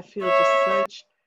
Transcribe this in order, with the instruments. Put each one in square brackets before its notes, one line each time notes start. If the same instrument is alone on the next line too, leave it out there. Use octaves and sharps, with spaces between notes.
[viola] C#5 E5